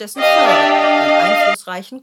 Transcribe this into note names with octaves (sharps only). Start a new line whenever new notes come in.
D4 G4 D#5 F5
D5 E5
D#5 F5